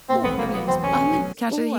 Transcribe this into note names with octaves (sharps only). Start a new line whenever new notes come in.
A2 C4
F1 B3
B2 A#3
F#3 B3
E2 C4
F1 C#4
B2
F#3